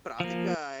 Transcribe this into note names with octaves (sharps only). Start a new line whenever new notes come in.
F3 A#3